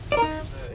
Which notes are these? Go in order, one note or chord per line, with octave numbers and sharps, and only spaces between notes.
D5
A#4
D#4